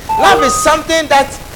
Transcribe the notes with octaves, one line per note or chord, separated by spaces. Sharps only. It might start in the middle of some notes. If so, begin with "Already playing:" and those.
A5
G5
A#4
D#6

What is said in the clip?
Love is something that